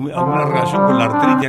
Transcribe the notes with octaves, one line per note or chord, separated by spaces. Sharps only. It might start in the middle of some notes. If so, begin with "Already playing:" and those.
F3
D3
F3
G3
C4
D4
C4